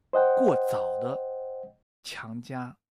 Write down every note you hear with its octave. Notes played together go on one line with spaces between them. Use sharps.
C5 D#5 F#5 G5